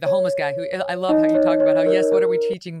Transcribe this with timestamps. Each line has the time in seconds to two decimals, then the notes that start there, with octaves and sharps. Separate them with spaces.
0.06 C#5
1.09 D#4 D#5
1.34 C#5
1.60 C#5
1.86 A#4
2.12 A#4